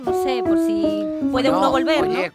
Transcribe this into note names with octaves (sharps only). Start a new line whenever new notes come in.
F#4
E4
D#4
C#4
D#4
E4
F#4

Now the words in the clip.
No sé, por si puede Bueno, uno volver, oye, ¿no?